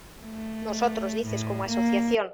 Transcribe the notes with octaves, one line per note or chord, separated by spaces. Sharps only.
A3
A2
A#3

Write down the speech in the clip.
Nosotros, dices, como asociación.